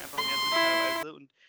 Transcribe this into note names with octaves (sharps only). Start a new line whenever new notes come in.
C6
E4